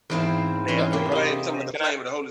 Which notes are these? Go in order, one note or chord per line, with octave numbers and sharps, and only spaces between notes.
E2 G#2 C4 E4 C5 F5
E3 C#4 E4 C6
C3 A#3 G4
C5 D#5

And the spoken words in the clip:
And they, Uh, the brother, flame, some of the can I- flame of the Holy